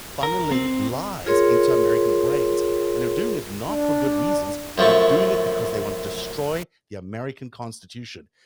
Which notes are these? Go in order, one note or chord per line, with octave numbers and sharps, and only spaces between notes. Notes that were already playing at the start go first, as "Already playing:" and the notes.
A#4
C4
F4 G#4 A#4 C#5 C6
D4
F#2 F3 A3 C#6